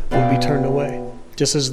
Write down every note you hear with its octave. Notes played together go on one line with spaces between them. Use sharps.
B2 B3 D5 F5 G5